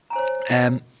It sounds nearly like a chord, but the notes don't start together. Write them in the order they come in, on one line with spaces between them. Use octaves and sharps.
A#5 G#5 C5 C#5